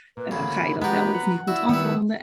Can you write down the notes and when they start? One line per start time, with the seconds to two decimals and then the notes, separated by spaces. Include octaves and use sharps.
0.17 A#2 B4
0.31 D2 C#3 B5
0.82 G#3 B3 F#4 G4 B4 A#5
1.15 F#5
1.48 E4 F#4 D5 E6
1.69 D#3 G3 B3 B4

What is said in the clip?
Uh, ga je dat wel of niet goed afronden?